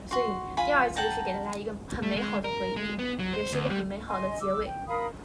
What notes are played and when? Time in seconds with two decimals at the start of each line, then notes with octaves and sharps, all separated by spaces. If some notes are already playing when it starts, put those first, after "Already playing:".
0.11 F#4 C6
0.57 F4 G#5 B5
0.96 F#5 G5 A5 A#5
2.03 A3
2.16 G#3
2.44 A#4
2.76 G#3
2.99 B3
3.19 F#3
3.34 C5
3.52 D2
3.70 G3
4.08 D#5 G#5 C6
4.41 D6 E6
4.64 G5
4.88 A#4 F5 B5 D#6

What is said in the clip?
所以第二季就是给大家一个很美好的回忆，也是一个很美好的结尾。